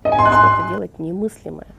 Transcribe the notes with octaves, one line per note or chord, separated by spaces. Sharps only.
D#5
G#5
C6
F#6
C6